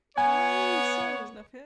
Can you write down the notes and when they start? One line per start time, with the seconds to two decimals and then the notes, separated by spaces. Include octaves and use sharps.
0.18 B3 C#5 G#5